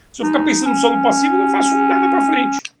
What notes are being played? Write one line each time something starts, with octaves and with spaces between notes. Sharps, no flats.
D#4
C#4